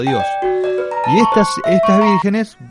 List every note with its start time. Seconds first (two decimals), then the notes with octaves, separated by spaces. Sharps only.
0.07 G5
0.20 D5
0.42 F#4
0.64 D5
0.78 B4
0.91 A#5
1.04 A5
1.20 C#6
1.32 C5
1.64 E5
1.83 C#6
2.01 A#5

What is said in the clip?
Dios. Y estas, estas vírgenes,